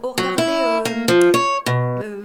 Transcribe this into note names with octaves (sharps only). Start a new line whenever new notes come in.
F#3
E4
A#3
F3
C#5
B2